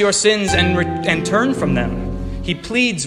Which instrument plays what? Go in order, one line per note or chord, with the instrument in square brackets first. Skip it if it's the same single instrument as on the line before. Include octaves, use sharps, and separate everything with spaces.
[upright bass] F2 [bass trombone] E3 [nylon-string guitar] G4 B4 C5 [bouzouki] G5
[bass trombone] B2 [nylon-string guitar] F3 A3 [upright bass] D4
[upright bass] F1 [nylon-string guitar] F#2 F4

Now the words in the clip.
your sins and, re- and turn from them. He pleads